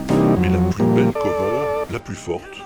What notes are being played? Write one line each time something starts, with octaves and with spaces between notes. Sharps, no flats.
C3 E3 G3 A#3 D4 D#4
F2 F#3
A#2 F3 G3 A#3
A4 D5